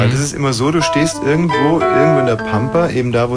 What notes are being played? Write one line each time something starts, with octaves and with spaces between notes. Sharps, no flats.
B4 E5
D4
D#4 A4 G5 B5
E4 F#4
A3 G6